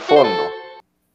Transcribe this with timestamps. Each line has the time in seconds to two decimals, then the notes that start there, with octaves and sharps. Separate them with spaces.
0.09 F#4
0.16 C5
0.24 A4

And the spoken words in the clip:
fondo.